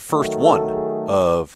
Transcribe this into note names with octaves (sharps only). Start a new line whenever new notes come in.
D#3 F#3 A3
A4
G#4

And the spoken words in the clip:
first one of